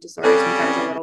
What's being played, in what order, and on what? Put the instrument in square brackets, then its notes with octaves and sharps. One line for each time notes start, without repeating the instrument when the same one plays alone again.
[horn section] C#3 G3 [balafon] C4 A4 C#5
[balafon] C4 C#4